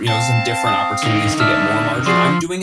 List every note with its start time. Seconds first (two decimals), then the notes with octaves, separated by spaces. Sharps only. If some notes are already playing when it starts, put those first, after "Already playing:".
0.08 C4 F5 A5
0.67 D#6
1.03 D3 D#4
1.40 D5 E5 A5 E6 F6
2.06 F3 F#4 G#4 D5 C6 C7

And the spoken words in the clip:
you know, some different opportunities to get more margin. I'm doing